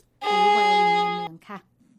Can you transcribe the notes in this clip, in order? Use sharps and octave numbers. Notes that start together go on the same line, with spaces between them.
G#4